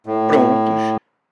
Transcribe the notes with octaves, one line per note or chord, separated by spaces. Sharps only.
A2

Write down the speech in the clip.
prontos